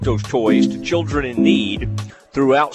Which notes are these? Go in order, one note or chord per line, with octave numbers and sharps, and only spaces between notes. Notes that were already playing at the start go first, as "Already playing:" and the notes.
G#2
G#3 C4 E4
G#2
G#3 C4 E4
G#2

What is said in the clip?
those toys to children in need throughout